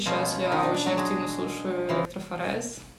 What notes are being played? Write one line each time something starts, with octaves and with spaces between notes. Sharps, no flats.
B2 F3 G#3 C#4 F4
E4
D#3 D#4
D4
D4
F#3 F#4
G#3 G#4
C#3 E3 G#3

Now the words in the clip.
Сейчас я очень активно слушаю Электрофорез.